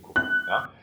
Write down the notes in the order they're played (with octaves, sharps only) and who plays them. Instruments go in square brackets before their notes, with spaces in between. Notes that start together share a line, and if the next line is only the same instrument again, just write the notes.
[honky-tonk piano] F#6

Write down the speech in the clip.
gucken. Ja?